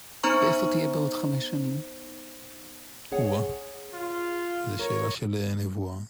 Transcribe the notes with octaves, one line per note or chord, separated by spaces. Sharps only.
B3 D#4 C5 A#5 C#6
G#4 C#5 F#5
F4
A#4 C#5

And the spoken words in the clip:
ואיפה תהיה בעוד חמש שנים? או-אה, זו שאלה של אה, נבואה.